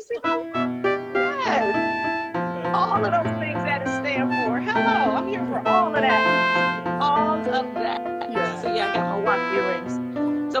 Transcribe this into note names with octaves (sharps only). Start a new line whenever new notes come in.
E4 E5
B2 E5
G4 D5
G4 F5
A3
A5
E4
E4
F3
F3
A2
A2
F3
C4 G5
B2
A5
B2
A3 G5
C4
B2
A3 E5
A3
C5
F3
F3
F3
A3
B3
F4
F4
F3 A4
F4
G4
F3
B3 E4
B3
B2
D4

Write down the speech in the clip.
see my walk? Yes. That's all amazing. of those things that it stand for. Hello, I'm here for all of that. all of that. Yeah. So yeah, I got my WAP earrings. So